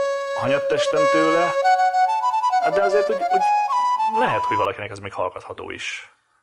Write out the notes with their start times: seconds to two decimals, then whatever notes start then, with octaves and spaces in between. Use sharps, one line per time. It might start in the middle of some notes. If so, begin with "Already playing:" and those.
Already playing: C#5
0.76 D5
0.85 C#5
0.95 C#5
1.63 F#5
1.78 F#5
1.93 F#5
2.07 A5
2.22 B5
2.32 A5
2.42 B5
2.51 F#5
2.61 F5
2.72 D5
2.81 F5
2.90 D5
3.10 C#5
3.20 F5
3.30 F#5
3.40 G#5
3.69 C#6
3.73 B5
3.98 A5
4.13 A5
4.28 C#6
4.31 B5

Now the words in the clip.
hanyat testem tőle, de azért úgy, úgy lehet, hogy valakinek ez még hallgatható is.